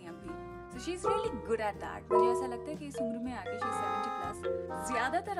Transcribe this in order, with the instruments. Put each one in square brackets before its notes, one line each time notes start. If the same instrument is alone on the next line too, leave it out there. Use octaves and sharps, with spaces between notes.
[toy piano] G#4 A#4 B4 A5 E6
F#4 A#4 D#5 E5 B5
[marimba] A#4 E5
[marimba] B4 [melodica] F5
[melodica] C4 G#4 D#6 [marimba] G#5 D6 A6
[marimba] F#4 A#4 C5
[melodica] C4 D#4
[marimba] D6 A6